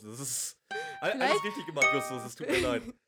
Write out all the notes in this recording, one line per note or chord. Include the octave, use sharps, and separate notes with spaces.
G5
A#5 C#6
G4 D#5 D#6 C#7